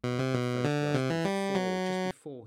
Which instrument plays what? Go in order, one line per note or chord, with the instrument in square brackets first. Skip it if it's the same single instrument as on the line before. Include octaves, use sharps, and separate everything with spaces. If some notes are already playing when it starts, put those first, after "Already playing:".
[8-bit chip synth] B2
C3
B2
D3
C3
E3
G3
F#3